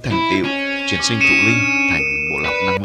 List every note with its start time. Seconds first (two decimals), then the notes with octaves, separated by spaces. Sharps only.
0.11 E4
0.44 C#4
1.21 C#7 D#7 E7
2.44 B4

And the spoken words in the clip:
thành tựu chuyển sinh trụ linh thành bộ lọc năng